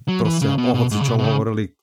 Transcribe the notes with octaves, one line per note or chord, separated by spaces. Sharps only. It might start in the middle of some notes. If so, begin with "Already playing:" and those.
F#3
E3
C#3
B2
B2
G#2
C#3
B2
B2
C#3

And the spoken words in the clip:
proste o hoci čom hovorili,